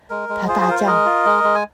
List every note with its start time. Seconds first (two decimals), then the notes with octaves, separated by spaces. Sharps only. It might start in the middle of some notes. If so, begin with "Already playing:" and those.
0.10 G#3 A#4
0.29 G#3
0.48 F4 G#4 C5
0.61 G#4
0.68 F4 A#4
0.79 C5
0.86 G#3 A#4 D#5
1.06 F4
1.26 G#3
1.44 G#3
1.55 G#5